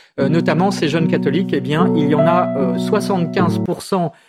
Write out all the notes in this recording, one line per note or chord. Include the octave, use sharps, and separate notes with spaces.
B2 F#3
B2 F#3
B2 F#3 A4
E5
B2 F#3
A2 F#3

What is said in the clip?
euh, notamment ces jeunes catholiques. Eh bien, il y en a 75%